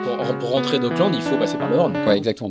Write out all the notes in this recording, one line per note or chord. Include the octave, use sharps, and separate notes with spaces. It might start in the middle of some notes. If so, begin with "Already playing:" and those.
Already playing: G#3 F#4
C#3
B3
E3
D4
C#3
D4